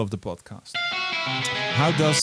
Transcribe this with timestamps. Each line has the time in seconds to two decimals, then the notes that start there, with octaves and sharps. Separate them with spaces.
0.75 F5
0.92 F#4
1.13 E4
1.26 C3
1.42 B3
1.55 G#3
1.70 E3
1.88 C2
2.05 E3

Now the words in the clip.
of the podcast. How does